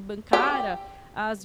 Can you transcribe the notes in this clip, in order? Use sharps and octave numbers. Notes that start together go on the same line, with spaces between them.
G4